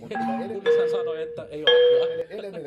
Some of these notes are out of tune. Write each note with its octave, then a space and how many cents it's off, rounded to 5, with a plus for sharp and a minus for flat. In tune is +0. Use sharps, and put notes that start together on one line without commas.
A#3 -10
A#4 +25
B4 -15